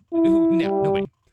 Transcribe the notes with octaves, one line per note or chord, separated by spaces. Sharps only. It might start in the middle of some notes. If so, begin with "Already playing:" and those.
E4
G3